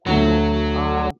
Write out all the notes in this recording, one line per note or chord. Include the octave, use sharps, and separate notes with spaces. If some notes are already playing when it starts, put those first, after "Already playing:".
D2 D3 F#3 A3 F#4